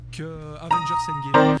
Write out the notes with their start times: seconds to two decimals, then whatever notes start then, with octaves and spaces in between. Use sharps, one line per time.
0.71 A#5 D#6
1.34 D#3 C4 C5 D5 A#5